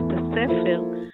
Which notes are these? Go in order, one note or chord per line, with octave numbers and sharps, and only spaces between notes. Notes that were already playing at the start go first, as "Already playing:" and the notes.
Already playing: E2 E3 A3 E4
F3 A#3 E4 A4 C5